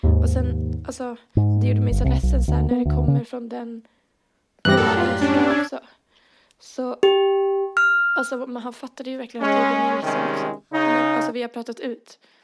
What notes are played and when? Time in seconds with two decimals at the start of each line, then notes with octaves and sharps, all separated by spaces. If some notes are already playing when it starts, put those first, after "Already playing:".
0.03 D#2 G#2
1.37 G#2
1.91 G1
2.04 C2
2.23 B1
2.48 D2
2.71 B3
2.85 D2
3.08 C#3
4.65 G2 E3 G3 C4 G4 F#6 A#6
4.77 F#2 A2 G3 A4 A#4
4.97 F4
5.21 C#4 D4
5.46 E6 G#6
7.03 G4
7.77 F6
9.41 G#3 C#4
10.03 C3 D#3 G3 G#3 C#4
10.72 C#3 D#4